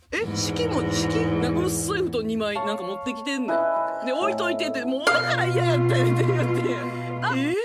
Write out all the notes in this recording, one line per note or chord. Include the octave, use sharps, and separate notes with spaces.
E2 G#2
C#5 F5 A5
E4 B4 D#5 G#5
C5
A2
B2 F4 F5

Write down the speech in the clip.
え式も式？なんか薄い布団2枚なんか持ってきてんね ん。で、置いといてって、もうだから嫌やったんやって言って。なえ？